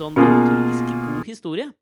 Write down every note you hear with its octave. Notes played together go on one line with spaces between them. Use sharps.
B2 A#3 C#4 F4 G#4